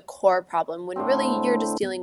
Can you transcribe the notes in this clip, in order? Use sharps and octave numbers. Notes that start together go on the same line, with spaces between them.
A2 D3 C4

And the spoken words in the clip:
core problem when really you're just dealing